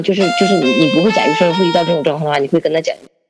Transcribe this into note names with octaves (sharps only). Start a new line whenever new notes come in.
F5
C5
A4
A#4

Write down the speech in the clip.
就是就是你不会，假如说会遇到这种状况的话，你会跟他讲？